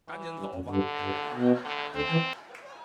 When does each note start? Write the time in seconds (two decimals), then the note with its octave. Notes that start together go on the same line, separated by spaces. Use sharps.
0.08 E3
0.39 G2
0.55 F#2
0.70 G2 D3
1.01 G2
1.33 B2
1.64 D3
1.95 D2 D3 C4
2.12 E3